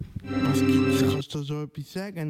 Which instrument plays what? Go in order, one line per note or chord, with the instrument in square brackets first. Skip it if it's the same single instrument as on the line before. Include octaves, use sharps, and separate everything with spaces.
[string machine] G2 C#3 C4 G4 E6